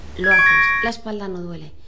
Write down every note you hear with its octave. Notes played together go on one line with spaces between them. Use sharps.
G#6
D7
C#6
A#6